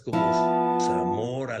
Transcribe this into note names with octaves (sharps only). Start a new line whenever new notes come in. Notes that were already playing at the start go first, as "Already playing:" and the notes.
F3 B3 E4 A5